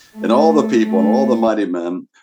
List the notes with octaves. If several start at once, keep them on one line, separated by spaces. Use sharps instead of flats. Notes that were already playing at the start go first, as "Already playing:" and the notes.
A3
A3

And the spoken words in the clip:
and all the people and all the mighty men